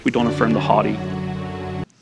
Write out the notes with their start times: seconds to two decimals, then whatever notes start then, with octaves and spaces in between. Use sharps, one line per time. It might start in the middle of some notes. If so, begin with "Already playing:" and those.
0.13 F#2 D3 F#3 D4 D5
0.45 C#4 C#5
0.78 F#3 F#4